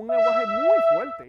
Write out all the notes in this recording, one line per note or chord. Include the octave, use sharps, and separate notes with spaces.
E5